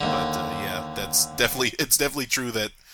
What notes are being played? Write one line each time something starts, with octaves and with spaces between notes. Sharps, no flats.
D#2 D3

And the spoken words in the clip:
But uh, yeah, that's definitely it's definitely true that